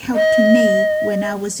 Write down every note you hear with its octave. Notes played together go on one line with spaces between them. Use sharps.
D#5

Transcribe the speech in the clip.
help to me when I was